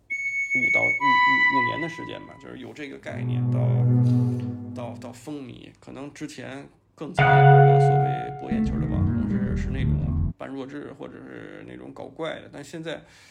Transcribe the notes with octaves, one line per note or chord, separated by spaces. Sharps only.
C#7
B5
G#2 B2
C#3 F5 F#5 F#6
A3
C2
D#3
F#2
A#2
G#3
G3
D#1
A1
D2
E2
F1